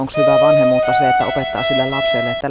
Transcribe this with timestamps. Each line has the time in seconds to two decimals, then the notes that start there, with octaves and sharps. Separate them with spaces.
0.15 D#5
0.85 F#5
1.21 E5
1.56 E5
1.90 E5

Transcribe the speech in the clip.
onko hyvä vanhemmuutta se, että opettaa sille lapselle, että